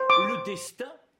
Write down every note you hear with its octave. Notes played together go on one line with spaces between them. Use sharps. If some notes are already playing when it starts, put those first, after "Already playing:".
Already playing: C5
D6